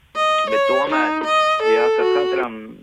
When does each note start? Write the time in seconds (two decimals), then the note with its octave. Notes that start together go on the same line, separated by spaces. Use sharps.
0.16 D#5
0.51 C#5
0.90 D#4
1.24 D#5
1.63 A4
2.00 F#4